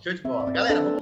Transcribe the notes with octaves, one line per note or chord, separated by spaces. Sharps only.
C4 E5
D5
C4
B4
D4 A4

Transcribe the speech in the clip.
show de bola. Galera, vamos